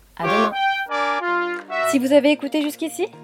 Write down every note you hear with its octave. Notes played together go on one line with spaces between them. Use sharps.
F4 G4 C#5 D6
G5
D4 A#4 D5 G#5 D6
F4
F#4 E5